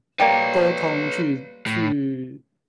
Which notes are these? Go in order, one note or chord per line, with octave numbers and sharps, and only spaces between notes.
G3 A#3 B4 C#5
A2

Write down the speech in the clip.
沟通，去去